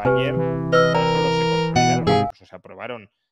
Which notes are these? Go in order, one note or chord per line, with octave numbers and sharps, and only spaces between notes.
C3 G4 B4 G#5
E3
B4 D#5 E6
A#4 D5 G5 A#5
B2 D#5 F#5
G#2 C3 G#4 A#4 F5 G#5